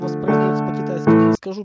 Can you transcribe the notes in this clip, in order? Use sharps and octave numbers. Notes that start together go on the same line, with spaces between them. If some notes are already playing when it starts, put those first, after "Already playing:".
Already playing: D3 F3 A3
D3 A3
A2 E3 A3